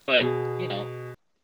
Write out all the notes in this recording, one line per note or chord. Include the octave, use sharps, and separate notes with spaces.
B2 G#4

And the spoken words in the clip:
But you know,